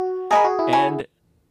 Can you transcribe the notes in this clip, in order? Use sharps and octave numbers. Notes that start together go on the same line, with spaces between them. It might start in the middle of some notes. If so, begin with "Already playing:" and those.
Already playing: F#4
G#4 A#4 D#5 G#5 B5
F#4
E4
C#5 G#5 B5